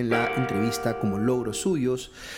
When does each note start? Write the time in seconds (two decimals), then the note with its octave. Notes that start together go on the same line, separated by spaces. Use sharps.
0.11 G4 A#4 F5 F#5